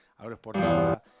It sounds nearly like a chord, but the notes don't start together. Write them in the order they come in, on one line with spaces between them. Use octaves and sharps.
G2 F3 E2